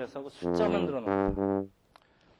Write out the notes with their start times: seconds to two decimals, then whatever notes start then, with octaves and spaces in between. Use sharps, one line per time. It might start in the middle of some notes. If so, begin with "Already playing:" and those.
0.42 F2
1.06 G2
1.37 G2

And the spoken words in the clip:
해서 그 숫자만 늘어납니다.